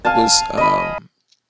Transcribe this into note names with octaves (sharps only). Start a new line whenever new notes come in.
F5 G#5 A5
D#5 B5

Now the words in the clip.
It was um,